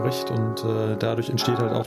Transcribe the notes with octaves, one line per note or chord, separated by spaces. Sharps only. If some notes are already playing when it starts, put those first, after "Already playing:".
Already playing: F#2 E3 G#3 C#4 F#4 G#4
A2 F#3 C#4 E4 G#4